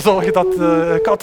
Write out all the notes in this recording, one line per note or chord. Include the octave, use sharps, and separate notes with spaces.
A4
F#4
D#4
A4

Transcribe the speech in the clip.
zorgen dat de kat